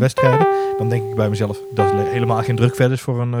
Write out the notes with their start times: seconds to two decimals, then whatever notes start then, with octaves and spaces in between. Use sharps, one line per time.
0.18 C5
0.26 B4
0.33 A4
0.41 G4
1.79 G4